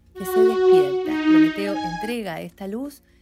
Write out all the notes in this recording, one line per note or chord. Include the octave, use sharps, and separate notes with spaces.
F#4
D#4
G#5